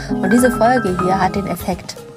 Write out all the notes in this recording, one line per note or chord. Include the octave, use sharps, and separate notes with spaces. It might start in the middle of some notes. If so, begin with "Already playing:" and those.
Already playing: C#3 G6
G#3 B3
G#6
G6
E6
G6
C#3 E6
E6
G6
E3 G#3 D#6